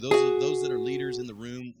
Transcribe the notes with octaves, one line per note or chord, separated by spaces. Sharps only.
F#4 G#4